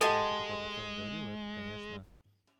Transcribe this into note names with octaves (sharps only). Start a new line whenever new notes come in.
G#3 G4 A4 D#5 F#5 G#5 A5 C6